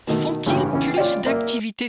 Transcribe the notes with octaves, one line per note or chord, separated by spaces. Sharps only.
B2 D#3 A3
A1 G2 C#3 C#5 G5
C#3 E3 B3 C#4
F4 C#5 D5 G5
A#3 D5 E5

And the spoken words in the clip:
font-ils plus d'activité